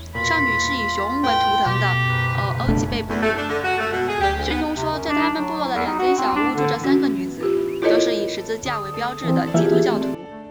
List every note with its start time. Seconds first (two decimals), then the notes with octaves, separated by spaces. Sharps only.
0.15 A#2 F4 B5
1.23 A2 G5
1.66 B2 G4
2.09 G#2 B4
2.67 F#1 A3 D4
3.09 E2
3.22 A3
3.36 D4
3.49 D3
3.64 F#4
3.78 A3
3.92 B2
4.08 G#4
4.21 G4
4.37 D2
4.50 B3
4.75 C3
4.90 F#2
5.09 D4
5.36 F#3
5.74 E2
5.86 D#4
5.99 F#4
6.18 C4
6.35 D4
6.55 D3
6.84 C#4 F#4
7.41 F4 G4
7.82 E4 F4 A4 A#4 C#5 D#5
8.66 D#6
9.24 E3 C4
9.54 E3 A#3 F4 G4 G#4 E5
9.90 A3 C4